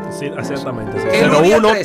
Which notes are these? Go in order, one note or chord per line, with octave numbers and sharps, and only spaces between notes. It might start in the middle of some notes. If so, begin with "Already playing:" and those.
Already playing: E3 G3 D4 F4 G4 A4
A2 F3 C#4
G4
F4 A4
A4 C#5
E3 G3 C#4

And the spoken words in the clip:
Sí, exactamente, sí. Que el lunes 01, 13.